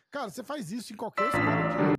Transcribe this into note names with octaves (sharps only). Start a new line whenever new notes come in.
D5 C6 E6 B6
A1 D4 F4 A#5 B6
D5 E6
D3 D#3 F#3 G3 D4